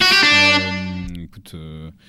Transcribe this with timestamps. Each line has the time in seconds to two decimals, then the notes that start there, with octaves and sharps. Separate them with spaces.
0.02 F#4
0.12 G4
0.23 D4